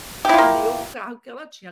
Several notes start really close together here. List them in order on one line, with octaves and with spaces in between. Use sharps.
G4 E4 F4 A#3